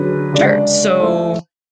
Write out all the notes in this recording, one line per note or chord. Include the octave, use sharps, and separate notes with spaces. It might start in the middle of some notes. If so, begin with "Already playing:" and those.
Already playing: D3 F#3 C#4 G#4 B4
C#3 G#3 D4
A3 E4 A4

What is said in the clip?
Sure. So,